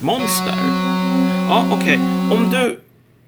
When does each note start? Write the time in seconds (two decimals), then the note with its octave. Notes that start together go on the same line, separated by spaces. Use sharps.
0.19 F#3
0.58 C4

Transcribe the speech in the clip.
monster. Ja, okej. Om du